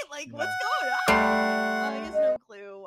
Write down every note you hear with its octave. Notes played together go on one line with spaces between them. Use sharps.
F#5
G3 A3 C6 C7
D#5